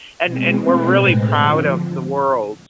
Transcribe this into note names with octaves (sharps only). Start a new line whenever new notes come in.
B2 G#3 C4
B2 A3 C4 B4
A2 G#3 C4 B4
D3 F3 C5